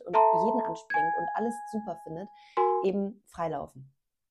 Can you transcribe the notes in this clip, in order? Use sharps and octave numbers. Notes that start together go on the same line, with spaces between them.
A4 E5 A5 A#5 C6
G#5 G#6
F#4 A#4 G#5 C6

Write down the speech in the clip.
und jeden anspringt und alles super findet, eben freilaufen.